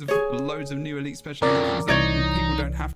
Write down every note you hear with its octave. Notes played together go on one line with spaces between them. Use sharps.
G#4 C#5
F2 C#3 A#4 D5
C2 E3 D#4 C#5 D5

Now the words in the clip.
of loads of new elite specializations. Then people don't have